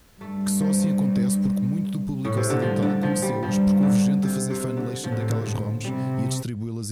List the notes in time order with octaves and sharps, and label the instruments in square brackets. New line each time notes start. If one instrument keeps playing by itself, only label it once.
[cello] G2 [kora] A3
[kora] F3
A2
C3
D3
[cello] G2 [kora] F3
[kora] D3
F3
G3
[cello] G2 [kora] F3
[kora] D3
C3
C3
D3
[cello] A2 [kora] F3
[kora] D3
C3
D3
F3
[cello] C3 [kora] G3